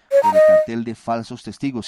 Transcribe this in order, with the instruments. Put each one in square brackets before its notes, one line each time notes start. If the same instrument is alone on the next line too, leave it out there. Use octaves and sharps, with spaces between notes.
[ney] C#5
A#5
D#5